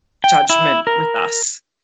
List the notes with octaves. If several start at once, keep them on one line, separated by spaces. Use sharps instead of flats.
G5
E4
A#4